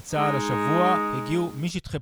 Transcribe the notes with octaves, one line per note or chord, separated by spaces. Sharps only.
G#3 D#4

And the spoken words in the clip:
צה"ל השבוע הגיעו משטחי